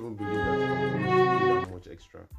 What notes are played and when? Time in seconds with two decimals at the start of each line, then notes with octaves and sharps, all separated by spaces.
0.22 C3 D#3 F#3 G#4
1.00 F#4